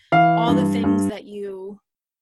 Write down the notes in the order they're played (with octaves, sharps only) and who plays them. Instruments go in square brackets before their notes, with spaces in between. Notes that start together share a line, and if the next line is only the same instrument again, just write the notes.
[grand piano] E3 F5
G2
G2